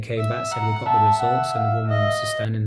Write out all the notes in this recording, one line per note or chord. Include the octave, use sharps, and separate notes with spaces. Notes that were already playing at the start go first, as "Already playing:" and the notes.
E5
F#5 A#5
E5 A5
F#5
F5
D#5 E5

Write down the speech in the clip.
came back said we got the results. And the woman was just standing